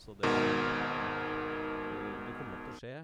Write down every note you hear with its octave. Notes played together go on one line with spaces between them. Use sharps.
G#1 G#2 B2 A#4